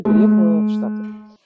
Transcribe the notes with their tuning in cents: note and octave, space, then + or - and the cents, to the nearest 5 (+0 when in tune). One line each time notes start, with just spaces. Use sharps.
G#3 +40